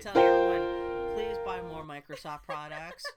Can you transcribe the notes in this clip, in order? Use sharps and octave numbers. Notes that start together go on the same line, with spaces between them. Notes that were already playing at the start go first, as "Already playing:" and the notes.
F4 A#4 C5 G5